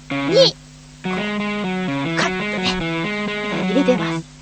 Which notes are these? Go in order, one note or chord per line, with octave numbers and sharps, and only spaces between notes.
C#3
E3
F#3
G#3
G#3
F#3
C#3
E3
F#3
G#3
F#3
E3
G#3
G#3
E3
F#3
E3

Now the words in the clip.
に、こう、カッとね、えー、入れてます。